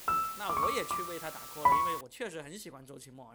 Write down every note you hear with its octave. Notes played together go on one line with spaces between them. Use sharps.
E6
D6
C#6
D6
D6
B5
C#6